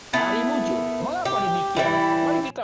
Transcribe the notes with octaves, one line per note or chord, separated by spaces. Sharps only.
A3 B3 E4
G4
E3 G3 E4